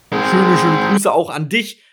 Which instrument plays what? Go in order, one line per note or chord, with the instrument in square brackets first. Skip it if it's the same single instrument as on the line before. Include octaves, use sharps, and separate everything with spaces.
[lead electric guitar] G#3 C4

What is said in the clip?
schöne, schöne Grüße auch an dich.